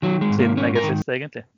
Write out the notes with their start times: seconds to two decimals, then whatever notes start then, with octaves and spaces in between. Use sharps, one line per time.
0.02 D#3 F#3
0.21 G#3
0.30 G#2
0.39 A#3
0.57 G#2 C#4
0.75 A#4
0.83 D#3